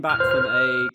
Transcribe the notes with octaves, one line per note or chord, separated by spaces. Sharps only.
F6
C5
F6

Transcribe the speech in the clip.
back from a